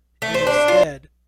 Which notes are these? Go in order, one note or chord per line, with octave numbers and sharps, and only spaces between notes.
A3
C5
D4
F4